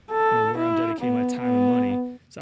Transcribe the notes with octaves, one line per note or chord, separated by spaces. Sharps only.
A4
E4
B3
B3